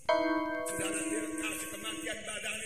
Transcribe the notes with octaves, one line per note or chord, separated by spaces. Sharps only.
D#4 E4 B4 C#6 G6 C7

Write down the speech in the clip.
Saudara kasih kematian badan